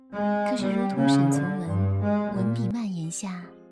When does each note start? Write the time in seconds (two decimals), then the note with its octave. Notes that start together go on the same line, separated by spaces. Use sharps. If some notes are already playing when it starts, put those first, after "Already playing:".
0.13 G#3
0.60 G3
0.95 C#3
1.34 D3
1.66 G2
2.03 G#3
2.33 A#2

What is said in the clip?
可是如同沈从文，文笔蔓延下，